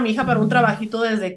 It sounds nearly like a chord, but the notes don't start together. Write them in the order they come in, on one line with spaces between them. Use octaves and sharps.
F#3 D#3 G3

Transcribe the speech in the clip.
mi hija para un trabajito desde